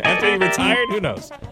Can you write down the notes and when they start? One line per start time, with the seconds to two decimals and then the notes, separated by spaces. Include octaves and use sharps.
0.05 A4 D5 D#5 G#5
0.22 B3 A4 D5 G#5
0.41 G4 A#4 D5 E5
0.58 F#3 C4
0.75 C6